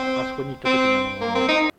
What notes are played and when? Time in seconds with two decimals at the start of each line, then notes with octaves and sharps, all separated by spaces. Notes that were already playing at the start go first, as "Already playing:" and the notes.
Already playing: C4
0.65 C4
1.21 A#3
1.35 C4
1.48 D#4